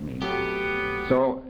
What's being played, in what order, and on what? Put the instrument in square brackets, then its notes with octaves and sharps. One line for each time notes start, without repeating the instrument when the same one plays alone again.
[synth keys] F#3 A3 [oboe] B3 [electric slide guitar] G4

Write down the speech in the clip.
me. So